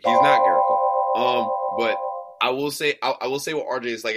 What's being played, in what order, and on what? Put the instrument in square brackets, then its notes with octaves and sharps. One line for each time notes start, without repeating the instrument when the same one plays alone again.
[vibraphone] C5 D5 F5 G5 B5 C6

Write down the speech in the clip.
He's not Gerrit Cole. Um, but I will say, I, I will say what RJ is like.